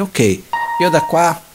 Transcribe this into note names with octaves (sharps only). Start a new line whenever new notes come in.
A#5